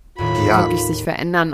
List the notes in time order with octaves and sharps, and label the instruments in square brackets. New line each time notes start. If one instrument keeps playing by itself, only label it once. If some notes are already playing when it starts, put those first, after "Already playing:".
[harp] D#2 A2 D#3 [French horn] F4 [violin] B5